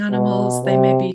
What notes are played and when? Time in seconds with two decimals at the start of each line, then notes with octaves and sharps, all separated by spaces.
0.11 B2
0.64 C3